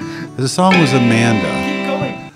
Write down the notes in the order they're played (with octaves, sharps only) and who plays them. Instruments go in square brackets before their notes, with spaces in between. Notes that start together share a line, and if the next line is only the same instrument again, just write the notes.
[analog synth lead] G3 [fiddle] C4 E4 [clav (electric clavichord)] A4 G5 G#5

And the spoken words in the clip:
The song was Amanda. Keep going.